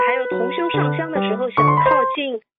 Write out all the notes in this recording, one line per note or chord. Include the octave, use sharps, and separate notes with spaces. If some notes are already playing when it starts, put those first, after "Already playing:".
Already playing: B4 B5
F#3
D3
G3
D3 C#6
C6
B5
C5 C6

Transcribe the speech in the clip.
还有同修上香的时候，想靠近